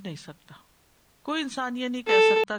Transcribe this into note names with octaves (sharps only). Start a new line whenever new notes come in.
A4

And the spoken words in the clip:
نہیں سکتا۔ کوئی انسان یہ نہیں کہہ سکتا